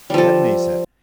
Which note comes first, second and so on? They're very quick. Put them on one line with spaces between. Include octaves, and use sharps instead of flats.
G3 F3 A4